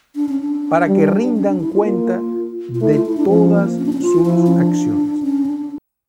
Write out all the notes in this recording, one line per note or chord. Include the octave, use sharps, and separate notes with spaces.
D4
C#4
D4
G3
C#4
D4
E4
F4
A#3
F4
A3 E4
F4
E4
D4
F3 C#4
A#3
C#4
D4
C#4
F4
F3 E4
C#4
D4
C#4
D4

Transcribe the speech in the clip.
para que rindan cuenta de todas sus acciones.